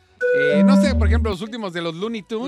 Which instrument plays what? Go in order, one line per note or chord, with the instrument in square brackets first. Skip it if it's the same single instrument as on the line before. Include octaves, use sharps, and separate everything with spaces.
[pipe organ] B4
G3
D#2